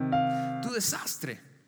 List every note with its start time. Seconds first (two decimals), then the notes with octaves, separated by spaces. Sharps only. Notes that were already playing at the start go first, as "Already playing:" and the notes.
Already playing: C3 D#3
0.12 F5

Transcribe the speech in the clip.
Tu desastre